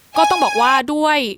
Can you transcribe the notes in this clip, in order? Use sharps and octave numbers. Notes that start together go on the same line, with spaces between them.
G#5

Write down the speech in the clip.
ก็ต้องบอกว่าด้วย